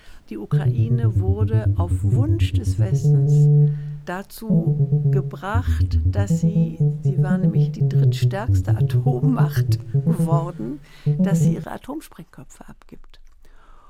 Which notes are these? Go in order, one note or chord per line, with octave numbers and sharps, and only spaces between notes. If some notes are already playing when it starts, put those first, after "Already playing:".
D3
B2
A2
B2
A2
G2
F#2
G2
A2
G2
F#2
F#2
G2
B2
A2
G2
F#2
F#2
F#2
A2
C#3
D3
C#3
D3
F#3
E3
D3
C#3
D3
C#3
F#2
E2
F#2
E2
F#2
G2
E3
E3
E3
D3
C#3
D3
F#3
E3
D3
C#3
C#3
B2
B2
G2
F#2
A2
C#3
B2
C#3
D3
D3
B2
A2
C#3
E3
E3
D3
D3
F#3
E3
D3
E3